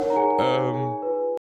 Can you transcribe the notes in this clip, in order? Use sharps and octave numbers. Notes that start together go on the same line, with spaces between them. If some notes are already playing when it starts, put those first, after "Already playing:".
Already playing: D#4 A#4 C#5 F#5
A#5
G#4 G#5
D#4 G#4 C#5
G#4 G#5
F4 B4